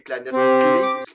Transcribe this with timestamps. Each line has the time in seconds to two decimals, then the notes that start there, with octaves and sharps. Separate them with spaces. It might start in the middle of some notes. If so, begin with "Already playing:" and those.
0.32 C4 G4
0.82 D6